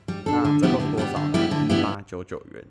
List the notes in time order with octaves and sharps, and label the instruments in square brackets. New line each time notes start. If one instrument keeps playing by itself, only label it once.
[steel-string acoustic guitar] G3
D4 A4
D3
G3 B3 E4 G4
D3
G3 B3 E4 G4
D3
G3 B3 E4 G4
D3
G3 B3 E4 G4